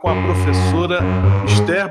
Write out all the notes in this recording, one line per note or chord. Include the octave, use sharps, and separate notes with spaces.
F#2
F#2
G2
G#2